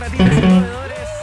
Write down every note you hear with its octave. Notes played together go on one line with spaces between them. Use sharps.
F#3
B2
D3
A3
F#3